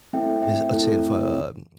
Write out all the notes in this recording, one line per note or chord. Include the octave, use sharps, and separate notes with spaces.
A3 C4 E4 A4 E5 G5
E5 G5
A3 C4 E4 A4